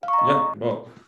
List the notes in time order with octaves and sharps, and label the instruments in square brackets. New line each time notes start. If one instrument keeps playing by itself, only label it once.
[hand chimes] F5
C#6
A#5
D#5